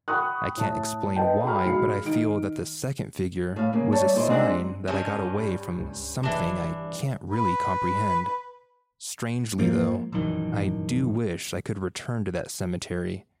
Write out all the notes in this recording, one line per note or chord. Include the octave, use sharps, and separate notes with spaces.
F#5 G5 B5 C#6 D#6 F#6
A2 A5
B4 D#5 G5 A5
A4 G5 A#5 B5 F6
B1 G#3 F#4 B5 C7 C#7
D#3 D#4 D7
A2 F5
C#3 A#3
G3 C#5 E5 A5
A#2 D#3 E4 C5
G#3 C4 D4 D#4 G4 F#5
G2 C#4 C#5
C#2
F#1 E3 D4
B4
G#2 F3 A#3
A#1 F#2 D#3 E3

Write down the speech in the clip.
I can't explain why, but I feel that the second figure was a sign that I got away from something I can't really comprehend. Strangely, though, I do wish I could return to that cemetery